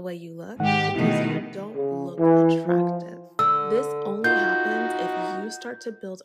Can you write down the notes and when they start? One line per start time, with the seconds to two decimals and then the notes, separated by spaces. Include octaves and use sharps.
0.60 G#2 D#3 G4 F#5
0.95 B2 D#3 A3 E4
1.75 C#3
2.19 E3
2.65 F3
3.39 D3 E6
4.24 D#4 F4 F#4 G6